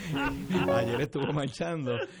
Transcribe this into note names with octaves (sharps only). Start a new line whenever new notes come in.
C#3
F#2
C#5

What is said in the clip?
Ayer estuvo marchando,